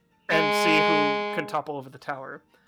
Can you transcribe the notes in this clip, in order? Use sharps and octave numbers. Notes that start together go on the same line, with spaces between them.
G#3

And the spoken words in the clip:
and see who can topple over the tower.